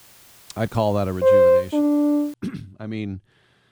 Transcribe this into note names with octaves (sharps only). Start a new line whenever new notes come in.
C5
D4